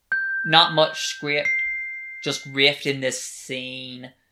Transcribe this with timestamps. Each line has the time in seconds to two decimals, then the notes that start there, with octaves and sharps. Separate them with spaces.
0.12 G6
1.45 C7